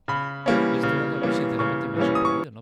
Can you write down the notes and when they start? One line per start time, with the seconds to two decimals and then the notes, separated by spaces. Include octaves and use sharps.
0.08 C#3 B5
0.46 E3 G3 A#3 C#4
0.83 C#3
1.22 E3 G3 A#3 C#4
1.59 C#3 C#6
1.96 E3 G3 A#3 C#4
2.15 D#6
2.25 C#6